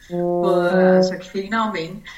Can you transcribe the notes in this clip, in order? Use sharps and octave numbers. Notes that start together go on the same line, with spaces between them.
F3
F#3